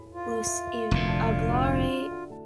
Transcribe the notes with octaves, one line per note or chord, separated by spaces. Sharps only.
F4
F1 D2 A#2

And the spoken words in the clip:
los hablaré